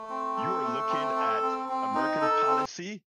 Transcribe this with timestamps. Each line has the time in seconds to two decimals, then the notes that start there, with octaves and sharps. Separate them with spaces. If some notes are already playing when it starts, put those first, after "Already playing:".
Already playing: A3
0.10 C4
0.36 A4
0.63 A3
0.89 C4
1.16 A4
1.42 C4
1.69 C4
1.95 D#4
2.21 A4
2.48 C4